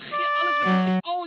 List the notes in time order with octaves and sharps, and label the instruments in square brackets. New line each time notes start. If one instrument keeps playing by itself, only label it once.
[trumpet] D5
[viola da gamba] F#3